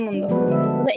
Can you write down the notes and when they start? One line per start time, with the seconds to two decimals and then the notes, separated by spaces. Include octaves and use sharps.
0.13 G3 D4
0.28 F3 G#3 B3 F#4 B4
0.48 D3 E5
0.64 A4